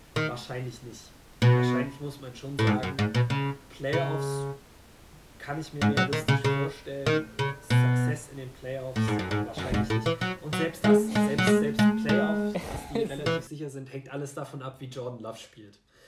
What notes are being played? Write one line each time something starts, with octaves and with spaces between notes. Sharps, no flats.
D#3
B2
A2
G#2
F#2
G#2
B2
C#3
C#3
G#2
F#3
D#3
C#3
C#3
D#3
C#3
B2
A2
G#2
F#2
G#2
F#2
G#2
A2
E3
F#3
F#3
G#3
G#3
F#3
G#3
G#3
G#3
E3